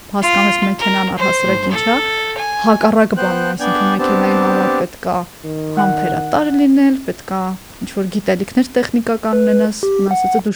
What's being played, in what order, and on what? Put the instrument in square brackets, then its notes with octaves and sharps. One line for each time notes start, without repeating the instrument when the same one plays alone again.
[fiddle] F4
A#4
C5
A4
G#5
[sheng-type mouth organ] B3 C5 G5 F#6
B3 D4 D5 G5 G#5
B3 C4 D4 G4 A5
[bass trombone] D#3
[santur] F#5
[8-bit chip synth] B4
G4
F#5